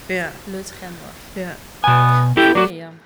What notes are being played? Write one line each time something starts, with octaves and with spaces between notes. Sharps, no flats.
B2 B3 G#5
E4 G4 A4 G5
F#3 F#4 D5